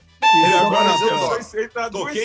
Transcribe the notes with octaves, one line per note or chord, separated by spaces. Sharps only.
A5
A#5